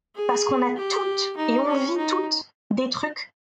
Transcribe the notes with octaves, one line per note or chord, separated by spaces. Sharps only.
G#4
G4
D#4
C#4
D#4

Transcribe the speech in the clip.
parce qu'on a toutes et on vit toutes des trucs